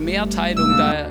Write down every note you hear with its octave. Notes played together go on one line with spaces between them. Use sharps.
G3 A3
C3 G#3 A#3 E6